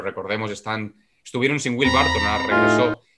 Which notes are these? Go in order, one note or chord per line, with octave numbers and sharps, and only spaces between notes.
E2 C4 A#5 B5 A#6
A2 D#4 F4 G4 D#5 G#5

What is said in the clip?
recordemos, están, estuvieron sin Will Barton, ahora regresó,